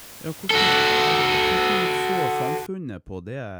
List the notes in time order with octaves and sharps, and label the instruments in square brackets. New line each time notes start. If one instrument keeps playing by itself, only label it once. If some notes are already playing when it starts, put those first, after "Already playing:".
[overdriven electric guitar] F#4 A4